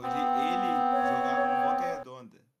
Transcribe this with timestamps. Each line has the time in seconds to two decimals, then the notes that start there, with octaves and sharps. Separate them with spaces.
0.03 B3 C4
0.92 C#5